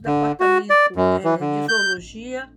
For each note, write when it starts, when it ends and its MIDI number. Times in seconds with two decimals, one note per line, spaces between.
0.06 0.32 50
0.40 0.58 66
0.70 0.86 74
0.96 1.17 42
1.24 1.35 52
1.40 1.66 50
1.69 1.93 91